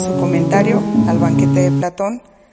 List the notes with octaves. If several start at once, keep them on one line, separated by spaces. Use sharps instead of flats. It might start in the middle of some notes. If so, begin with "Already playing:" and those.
Already playing: F#3
C#3
E3
G#3
G#3
A2
C#3
C#3
C#3